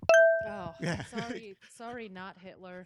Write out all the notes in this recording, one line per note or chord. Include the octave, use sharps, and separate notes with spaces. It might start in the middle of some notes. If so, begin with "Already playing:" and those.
E5 G6